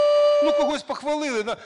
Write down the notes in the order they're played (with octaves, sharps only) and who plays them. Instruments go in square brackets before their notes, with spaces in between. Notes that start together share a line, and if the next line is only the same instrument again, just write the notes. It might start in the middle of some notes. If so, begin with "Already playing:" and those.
Already playing: [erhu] D5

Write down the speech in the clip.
Ну, когось похвалили.